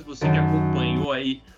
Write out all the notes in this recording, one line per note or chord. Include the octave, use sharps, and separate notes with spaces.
F#2 D#3 A5 G6 D7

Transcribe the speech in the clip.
Você que acompanhou aí